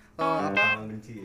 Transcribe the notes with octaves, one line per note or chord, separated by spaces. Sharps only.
C#4
G2
C5